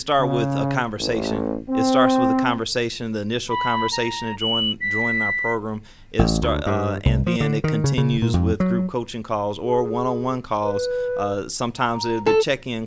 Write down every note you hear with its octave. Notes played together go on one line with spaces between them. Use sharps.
C#3
A1
C4
B5
A#5
F#7
B6
A1
D2
G2
C2
F3
D3
D#3
C#3
C#3
A#2
F2
F#3
G#4
B4
A#5
A4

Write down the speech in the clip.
start with a conversation it starts with a conversation, the initial conversation to join join our program. It start uh, and then it continues with group coaching calls or one-on-one calls. Uh, sometimes the check-in